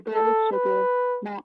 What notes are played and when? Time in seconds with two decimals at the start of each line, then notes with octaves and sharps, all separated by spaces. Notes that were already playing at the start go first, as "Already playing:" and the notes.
0.14 A4
0.52 B4